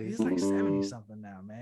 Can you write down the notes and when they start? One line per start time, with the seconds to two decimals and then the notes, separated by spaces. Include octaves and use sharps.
0.19 A2
0.24 F2
0.30 F#2
0.35 F2
0.41 G2